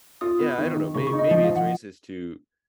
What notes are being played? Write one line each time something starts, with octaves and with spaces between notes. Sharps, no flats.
F4 D#6
B3
D#3
D#3
C#3 C#6
C#6
D#4
D#5
F3 D#5
F5
F3
F#5